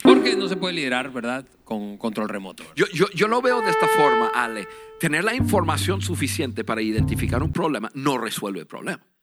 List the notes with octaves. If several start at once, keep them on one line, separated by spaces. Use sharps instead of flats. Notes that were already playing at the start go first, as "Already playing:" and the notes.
C4 D#4 F#4 G4
A4
G2 A#3 D4
A1 F2 D3 C4